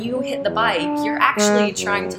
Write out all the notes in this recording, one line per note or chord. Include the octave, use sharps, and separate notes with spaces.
C#4
E2
D4
G#3
F#2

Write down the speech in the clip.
you hit the bike, you're actually trying to